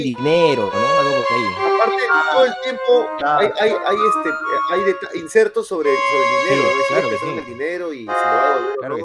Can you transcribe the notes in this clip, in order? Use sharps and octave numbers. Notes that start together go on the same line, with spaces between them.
B4
C#5
C6
G4
F#5
C5
C5
D#4
A5
D#5
F4
D6
D#6
D#4
F6
C#6
C#5
C#5 C6
F4 F#4 G#4 C5 D#5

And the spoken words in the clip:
el dinero, ¿no? Algo por ahí. Aparte, ah, todo el tiempo claro, hay, hay, hay, este, hay insertos sobre, sobre el dinero, sí, ¿no? Y claro sigues pensando sí. en el dinero y si lo va a devolver claro o no.